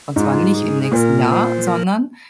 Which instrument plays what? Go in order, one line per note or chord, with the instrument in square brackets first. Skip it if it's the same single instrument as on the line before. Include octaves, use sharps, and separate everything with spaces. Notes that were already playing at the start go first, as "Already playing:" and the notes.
[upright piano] G#2 [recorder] F4
[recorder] D#4
F4
G#4
G#4
[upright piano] A#2 [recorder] C5
[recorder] A#4
C5
A#4